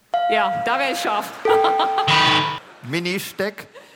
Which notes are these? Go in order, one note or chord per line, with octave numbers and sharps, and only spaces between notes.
F5
A4 G5
D#3 B4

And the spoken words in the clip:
Ja, da wäre ich scharf. Mini-Steck?